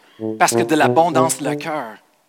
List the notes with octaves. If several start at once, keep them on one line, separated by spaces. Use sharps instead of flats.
A2
A#2
B2
C3
D3